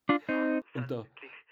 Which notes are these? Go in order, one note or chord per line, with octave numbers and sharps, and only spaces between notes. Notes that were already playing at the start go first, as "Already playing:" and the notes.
D4 F4
C4 D#4